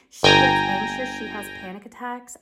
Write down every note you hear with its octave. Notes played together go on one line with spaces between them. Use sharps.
G1 G5 G#5 A#5 A#6